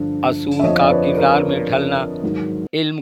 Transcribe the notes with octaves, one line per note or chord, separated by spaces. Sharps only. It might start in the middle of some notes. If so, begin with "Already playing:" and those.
Already playing: G2 D3 F3
E5
F2 D3 F3 C#5 D#5
D5
B4 C#5
A#4 C5
G#2 D#3 F#3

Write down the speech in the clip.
असूल का किरदार में ढलना, इल्म